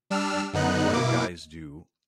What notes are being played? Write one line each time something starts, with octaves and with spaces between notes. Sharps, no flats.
G3 D4 E6 F6
F#2 D3 B3 D#4 F#6
B2 A#3 E4 D6